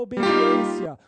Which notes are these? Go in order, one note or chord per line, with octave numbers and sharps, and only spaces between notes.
G3 A#3 D#4 F4 G4